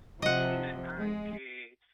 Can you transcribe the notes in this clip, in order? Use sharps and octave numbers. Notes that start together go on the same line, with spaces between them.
C3 F3 D#5 F#5
G#3